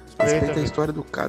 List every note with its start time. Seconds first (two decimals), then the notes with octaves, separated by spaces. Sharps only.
0.19 D3 E5
0.37 E1